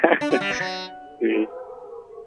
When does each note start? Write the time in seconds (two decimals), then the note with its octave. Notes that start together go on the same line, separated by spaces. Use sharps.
0.21 D4
0.31 F#4
0.41 G3
0.50 B3
0.60 F#3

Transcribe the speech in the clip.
sí.